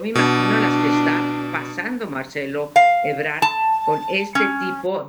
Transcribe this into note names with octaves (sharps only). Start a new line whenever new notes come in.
B2 D4
F5
A5
C#4